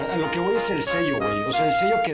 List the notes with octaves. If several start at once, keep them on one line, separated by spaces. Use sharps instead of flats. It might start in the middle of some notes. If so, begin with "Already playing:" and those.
Already playing: A#4
G#3 F4
G#3 C#4 F4
G#3 C#4 F4 C#5
A#3 C#4 F4 D#5
A#3 F4 F5